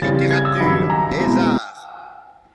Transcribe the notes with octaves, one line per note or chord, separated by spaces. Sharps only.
C#3 E3 G3 C4 A6
G#6
E6
G2 D#3 F#3 B5
A#5
B2 G#3 C4 E4